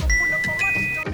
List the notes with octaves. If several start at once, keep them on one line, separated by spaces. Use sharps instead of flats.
B6
D#7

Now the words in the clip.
a full up automatic, I'm